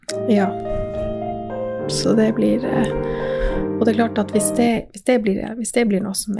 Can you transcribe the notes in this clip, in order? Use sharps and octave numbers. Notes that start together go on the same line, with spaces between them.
A2 G3 D#5
F5
D#5
A2 G3 D#5
F5
C5
D#2 D3 G3
D#2 D3 G3 C5
A#4
C5
G2 D#3 G3 A#4
G2 D#3 G3 D#5